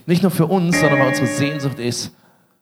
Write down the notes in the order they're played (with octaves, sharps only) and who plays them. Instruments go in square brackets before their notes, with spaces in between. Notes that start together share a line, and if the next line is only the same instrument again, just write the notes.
[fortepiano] D#3 G#3 [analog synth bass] D4 [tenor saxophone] C#5 [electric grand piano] A#6 C7 D7